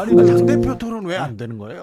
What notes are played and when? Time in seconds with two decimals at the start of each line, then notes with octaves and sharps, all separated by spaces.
0.09 A#2 F3 A#3